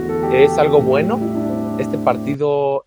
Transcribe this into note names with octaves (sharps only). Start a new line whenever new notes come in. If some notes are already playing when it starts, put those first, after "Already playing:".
Already playing: E2 D3 A3 E4 F#4
A4
G4
A2 G3
E4
D4
C4